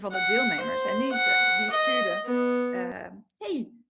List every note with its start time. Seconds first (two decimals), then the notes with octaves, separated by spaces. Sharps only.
0.12 F#5
0.60 C5
1.12 F#5
1.70 D#5
2.25 B3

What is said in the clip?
van de deelnemers. En die, die stuurde: uh, hey,